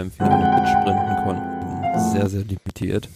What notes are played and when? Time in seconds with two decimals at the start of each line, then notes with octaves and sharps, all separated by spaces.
0.20 F2 D3 F3 G#3 F#5
0.31 G5
0.42 F#5
0.52 G5
0.64 F#5
0.74 G5
0.85 F#5
0.97 G5
1.07 F#5
1.83 F5
1.93 A#1 A2 F3 F#5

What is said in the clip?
im Finale mitsprinten konnten, sehr, sehr limitiert.